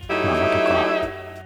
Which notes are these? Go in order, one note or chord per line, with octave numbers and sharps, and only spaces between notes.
F#3 A3 D#4 E4 G4 E5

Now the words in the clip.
漫画とか、